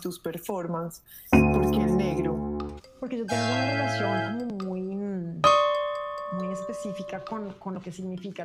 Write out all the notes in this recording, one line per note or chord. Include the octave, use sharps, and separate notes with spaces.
D2 D#7
A2 E5 F5 G#5 G6
D5 C6 C#6 D#6